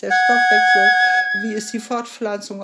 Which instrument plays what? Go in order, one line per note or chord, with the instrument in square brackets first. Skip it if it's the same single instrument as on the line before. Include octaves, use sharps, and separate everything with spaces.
[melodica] F#5 [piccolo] G#6